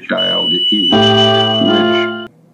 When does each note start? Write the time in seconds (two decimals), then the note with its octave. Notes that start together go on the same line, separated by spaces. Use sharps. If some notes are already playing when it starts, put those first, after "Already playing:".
0.18 F#7
0.92 A2 G4
1.66 F4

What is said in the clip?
Child E, which